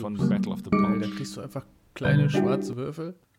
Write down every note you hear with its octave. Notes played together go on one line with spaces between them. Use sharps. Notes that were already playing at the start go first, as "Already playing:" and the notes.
C#3 F#3 G3 A#3
G3 G#3 D#4 D6 C#7
B2 D3 G3 B4 G6
G3 D4 E4 F#4 G4